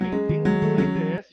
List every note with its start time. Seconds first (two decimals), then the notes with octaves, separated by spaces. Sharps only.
0.01 F#3
0.12 G#3 C#4
0.29 D#3
0.45 F#3 G#3
0.62 D#3 A3
0.78 F#3 C#4
0.96 E3